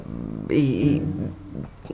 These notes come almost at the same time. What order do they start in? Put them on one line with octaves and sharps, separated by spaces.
D#3 F#2 D3